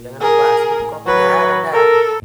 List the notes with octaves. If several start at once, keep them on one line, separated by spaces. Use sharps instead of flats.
G#4 A#4
F#3 B4
A4 A#4